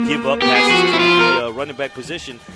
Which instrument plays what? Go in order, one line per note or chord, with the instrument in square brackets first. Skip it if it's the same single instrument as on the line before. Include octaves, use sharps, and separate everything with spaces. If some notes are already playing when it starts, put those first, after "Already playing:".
Already playing: [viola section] A#3
[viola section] B3 [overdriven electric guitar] G4
[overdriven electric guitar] G#4
[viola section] F3 [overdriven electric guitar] F#4
[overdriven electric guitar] E4
F4
A#4